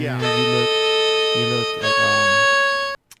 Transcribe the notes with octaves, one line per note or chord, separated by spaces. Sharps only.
A4 D#5
C#5